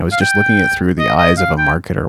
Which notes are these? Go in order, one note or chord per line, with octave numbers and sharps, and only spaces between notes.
F5
G5
D#5
D#5
F5
G5